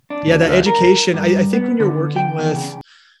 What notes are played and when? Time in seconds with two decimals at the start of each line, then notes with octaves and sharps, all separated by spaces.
0.10 D4
0.42 F4
0.66 A#4
1.14 G2
1.53 B3
1.80 D3
2.16 G5
2.39 E2
2.56 C#3